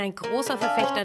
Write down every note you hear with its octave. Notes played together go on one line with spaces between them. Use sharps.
A#3
G3
D4 E5 F5 G#5
C#4 C5 C#5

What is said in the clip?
ein großer Verfechter